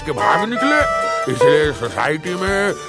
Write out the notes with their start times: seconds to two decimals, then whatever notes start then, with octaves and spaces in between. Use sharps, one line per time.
0.20 G#4 D#5 B5
0.56 E5
1.41 B4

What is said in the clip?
के भाग निकले। इसलिए सोसाइटी में